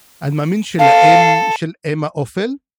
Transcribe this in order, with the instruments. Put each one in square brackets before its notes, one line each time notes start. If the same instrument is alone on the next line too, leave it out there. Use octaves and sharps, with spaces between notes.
[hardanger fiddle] A4 [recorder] F5